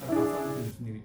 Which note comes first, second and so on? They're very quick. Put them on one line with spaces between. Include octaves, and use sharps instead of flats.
E4 D4 G#4